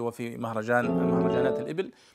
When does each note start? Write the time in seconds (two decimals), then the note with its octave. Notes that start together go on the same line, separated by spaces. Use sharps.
0.83 B1 F#2 F3 A3 C4 G#4
1.30 A4 D5